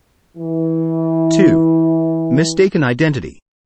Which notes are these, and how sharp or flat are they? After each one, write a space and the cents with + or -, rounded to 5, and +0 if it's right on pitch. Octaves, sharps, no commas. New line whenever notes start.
E3 -20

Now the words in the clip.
2. Mistaken identity,